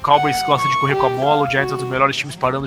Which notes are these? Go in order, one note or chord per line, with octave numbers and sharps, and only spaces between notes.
F#5
C#6
G4
F5
F#4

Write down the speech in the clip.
Cowboys gosta de correr com a bola, o Giants é um dos melhores times parando